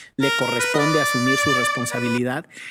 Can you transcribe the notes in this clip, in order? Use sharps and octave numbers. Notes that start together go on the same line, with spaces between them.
A#4
A#4
B4
D#5
D5
B4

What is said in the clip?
le corresponde asumir su responsabilidad